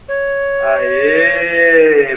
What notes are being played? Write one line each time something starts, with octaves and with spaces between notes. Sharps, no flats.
C#5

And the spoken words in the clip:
Aê!